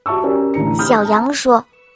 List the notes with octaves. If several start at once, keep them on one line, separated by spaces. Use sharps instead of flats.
F#4 E5 A5 C#6 E6
C#4 G4 A#4 D5 G#5
A1 D3 D4 A#5 C#7
C4 D#4 B5 D#6 F6 G6
A5 A#5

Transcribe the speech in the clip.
小羊说